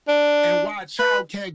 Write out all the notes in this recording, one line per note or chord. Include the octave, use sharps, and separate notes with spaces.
D4
B4